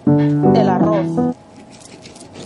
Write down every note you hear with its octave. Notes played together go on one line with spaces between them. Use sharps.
D3
G3 B3 F#4
E3
B3